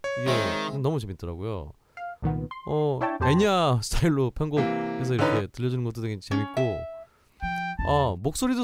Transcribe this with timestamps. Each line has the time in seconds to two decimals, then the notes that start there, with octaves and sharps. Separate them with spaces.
0.04 C#5
0.28 D#3 G#3 C4 E5
1.97 F5
2.22 C2 A#2 D#3 B3
2.51 C6
3.01 D4 E4 C#5 E5 G5 A5
3.20 F2 B2 G4 C5 A5
4.57 C3 E3 A#3
5.19 D3 E3 C#4 D#4 B4
6.31 C#4
6.57 E5
7.42 F3 G5
7.79 E2 C#4 A5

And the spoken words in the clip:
이게 너무 재밌더라고요. 어 엔야 스타일로 편곡해서 이렇게 들려주는 것도 되게 재밌고 아 목소리도